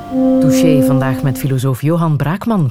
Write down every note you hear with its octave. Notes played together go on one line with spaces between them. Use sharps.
C4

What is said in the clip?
Touché vandaag met filosoof Johan Braakman.